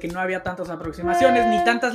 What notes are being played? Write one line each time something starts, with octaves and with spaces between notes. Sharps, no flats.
F4